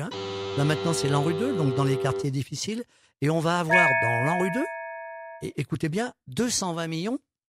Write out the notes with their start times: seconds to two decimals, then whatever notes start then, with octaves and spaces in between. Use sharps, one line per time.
0.12 G4 B4
3.69 E5 A#5 G#6 A6 C#7 D#7